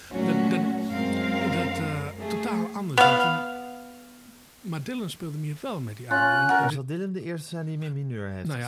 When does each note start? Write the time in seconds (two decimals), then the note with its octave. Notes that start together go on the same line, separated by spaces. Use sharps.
0.11 A#2 F#3 A3 C#4 F#4
0.90 F#2 G#3 C4 A#4 F5
2.18 A3 G#4
2.97 B3 F5
6.11 C#4 F4 F#6
6.49 F#4 A#4 F#5